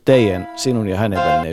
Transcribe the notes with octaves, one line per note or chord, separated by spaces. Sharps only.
E4 F5 B5
F4 C5 E5 F5 G5